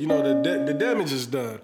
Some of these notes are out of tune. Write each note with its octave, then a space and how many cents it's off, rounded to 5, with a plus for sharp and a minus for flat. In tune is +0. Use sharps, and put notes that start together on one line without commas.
C#4 +5 D5 +45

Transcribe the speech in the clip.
You know, the da- the damage is done.